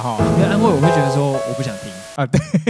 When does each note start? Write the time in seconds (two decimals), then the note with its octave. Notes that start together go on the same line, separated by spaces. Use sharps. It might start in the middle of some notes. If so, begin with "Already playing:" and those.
0.18 A1 A#2 E3 G#3 A3 E5
0.61 F#2 B3
0.82 G#4 B4 C5 E5 G5 G#5
1.34 C#5 E5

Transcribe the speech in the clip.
哈，因为安慰我会觉得说我不想听。啊对